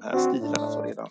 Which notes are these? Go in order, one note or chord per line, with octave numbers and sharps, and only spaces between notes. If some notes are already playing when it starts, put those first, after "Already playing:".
E3 C4 D4 F#4
A2 D4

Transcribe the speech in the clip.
här stilarna som redan